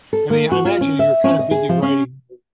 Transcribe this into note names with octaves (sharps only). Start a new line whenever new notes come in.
A4
A#3
F#4
F4
C#4
E5
C#4
D#5
G#4
F3
C#4